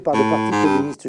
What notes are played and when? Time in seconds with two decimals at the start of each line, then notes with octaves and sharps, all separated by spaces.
0.13 A2
0.52 G#2
0.65 G2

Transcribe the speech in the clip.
par le Parti communiste